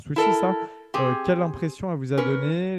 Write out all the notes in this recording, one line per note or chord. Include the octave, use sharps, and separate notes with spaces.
E4 A4 A#4
C4 G4 G#4
C#4 A#4 B4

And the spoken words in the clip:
souci ça, euh, quelle impression elle vous a donné?